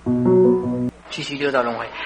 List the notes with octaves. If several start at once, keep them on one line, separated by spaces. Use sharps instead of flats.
B2
F#3
B3
B2